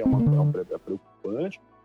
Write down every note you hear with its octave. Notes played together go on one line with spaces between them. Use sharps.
C4
C3
A#3
D3